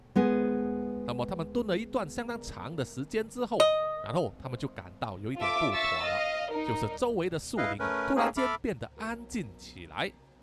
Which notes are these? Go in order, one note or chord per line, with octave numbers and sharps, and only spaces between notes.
G#3 B3 G#4
D#5
F4 A4 E5 D6
E5 C#6 E6 A6
D#5 F5
D#4 A#4
E4 B4 D#5 F5
A3 C#4 A#4 B4
A3 A#3 C4 C#4 D#4 G#4
A4 E5 B5 D6 F6